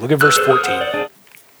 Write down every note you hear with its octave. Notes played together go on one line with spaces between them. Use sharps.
F#4 B4 E6 F#6
G#4 A4 C5
A#4 D#6
C5 F#5
D5
D4 G#4 D5